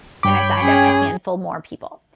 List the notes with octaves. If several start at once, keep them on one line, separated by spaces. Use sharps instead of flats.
G2 C#5 G5 B5 D6
C#4 G#4